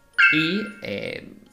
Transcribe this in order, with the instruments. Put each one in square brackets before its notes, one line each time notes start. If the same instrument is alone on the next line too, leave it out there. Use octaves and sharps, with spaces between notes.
[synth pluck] F6 G6 C7 C#7 E7